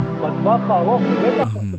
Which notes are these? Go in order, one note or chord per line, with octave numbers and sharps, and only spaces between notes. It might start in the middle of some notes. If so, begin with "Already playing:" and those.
Already playing: C3 E3 G3
F#3 A#3 C#4 E4 A4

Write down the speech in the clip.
בטווח הארוך, ובטח, mm-hmm.